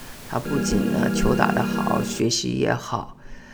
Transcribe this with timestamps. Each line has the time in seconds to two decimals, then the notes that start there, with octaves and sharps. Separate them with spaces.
0.45 E3 G3 A#3 G#5 F6